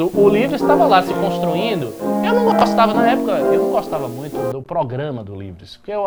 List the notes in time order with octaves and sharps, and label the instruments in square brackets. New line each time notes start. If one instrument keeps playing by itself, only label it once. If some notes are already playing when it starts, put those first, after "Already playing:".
[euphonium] E3 [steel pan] G3 C#4 F4
[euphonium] F3 [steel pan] C#4 G4 A#4
[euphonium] F3 [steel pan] F4 A#4 F5
[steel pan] C4 E4 A#4 C#5
[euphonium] G#3 [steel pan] C#4 F4 C5
[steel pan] E4 A#4 E5 G5
A#3 C#4 E4 A#4
[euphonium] G3 [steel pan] E4 G4 C5 F5
[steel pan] C4 E4 G#4
C4 F4 G#4 C5 G5